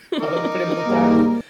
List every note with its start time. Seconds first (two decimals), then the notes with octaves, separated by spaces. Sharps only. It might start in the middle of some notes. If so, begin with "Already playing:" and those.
0.20 D#4 A#4 D6
0.87 G#2 G3 A#3